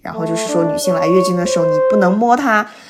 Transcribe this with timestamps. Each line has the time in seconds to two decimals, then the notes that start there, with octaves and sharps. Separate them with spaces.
0.14 A3
0.48 D4
0.85 C#5
1.40 C5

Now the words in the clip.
然后就是说，女性来月经的时候，你不能摸她。